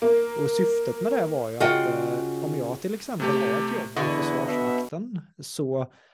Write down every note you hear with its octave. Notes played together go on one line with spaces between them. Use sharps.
A#3
C#3 F4 F#4 D#5 F#5 G5
C3 A3 G4
E2 D3 E4 D#5 F#5 C#6
B2 E5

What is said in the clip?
Och syftet med det var ju att eh, om jag till exempel har ett jobb i Försvarsmakten så